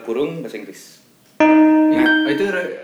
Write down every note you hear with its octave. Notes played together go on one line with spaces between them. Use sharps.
D#4
G6